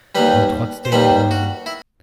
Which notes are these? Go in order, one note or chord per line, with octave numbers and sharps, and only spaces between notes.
D#2 D#3 G3 B4
C5
D#2 D#3 G3 B4
F#4
E4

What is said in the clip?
Und trotzdem, ähm,